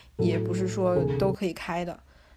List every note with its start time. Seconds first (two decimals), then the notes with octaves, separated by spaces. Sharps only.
0.19 A2 F#3 A3 A4
0.95 D2 C3 E3 A3 G#4